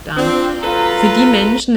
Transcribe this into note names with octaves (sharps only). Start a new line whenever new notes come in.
C4 D4 F4
F#3 F4 A4 B4 A#5